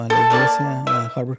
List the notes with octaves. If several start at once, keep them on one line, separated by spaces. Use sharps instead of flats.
A4
A3 A#3 D5 A5
E5